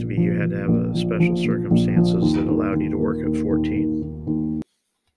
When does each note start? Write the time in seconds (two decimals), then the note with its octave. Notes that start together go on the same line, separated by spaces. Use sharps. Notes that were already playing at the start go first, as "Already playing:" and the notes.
Already playing: A#1 A#2 F3
0.17 F3
0.43 F3
0.68 A#1
0.94 F3
1.20 F3
1.45 A#1
1.71 A#1
1.96 F3
2.22 D#2
2.48 D#2
2.73 D#2
2.99 A#3
3.25 D#2
3.50 D#2
3.76 D#2
4.02 D#2
4.27 D#2